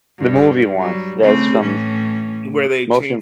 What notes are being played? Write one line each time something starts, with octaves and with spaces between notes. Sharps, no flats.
G2
F#3 G3
C#3 A3 C4
A2 E3 C#4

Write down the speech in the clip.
the movie one. Yeah, this is from where they Motion.